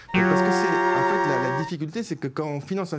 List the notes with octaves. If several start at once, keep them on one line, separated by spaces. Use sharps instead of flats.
F#3 F4 G4 C#5 A#5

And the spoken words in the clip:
Mais parce que c'est, en fait, la, la difficulté, c'est que quand on finance un